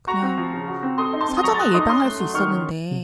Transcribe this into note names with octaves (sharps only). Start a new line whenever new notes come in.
F#4 A#5 C#6
C4
F3
C#3
F#4
C4
A4 C6 D#6
D#4
A5 C6
C4
D#6
F#3 A#5 C#6
A6
A4 D#6 F#6
D#4 C6 D#6
C#4 C6 D#6
A3
F#3
D#3 C#6 F6
C#4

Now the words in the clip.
그냥 사전에 예방할 수 있었는데